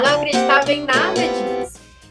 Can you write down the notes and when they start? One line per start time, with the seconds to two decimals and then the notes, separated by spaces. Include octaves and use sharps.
0.05 F2 C#3 D4 A5
0.33 A#3 C4 G4 C5 F#5 G5
0.62 C3 D4
0.93 G#3 B3 C#4 E4 A4 B4
1.16 A2 B3 C4 F4 G4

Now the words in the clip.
não acreditava em nada disso.